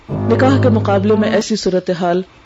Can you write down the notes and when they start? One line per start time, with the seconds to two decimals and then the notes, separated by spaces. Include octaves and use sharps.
0.11 G#1
1.10 A3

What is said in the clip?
نکاح کے مقابلے میں ایسی صورتحال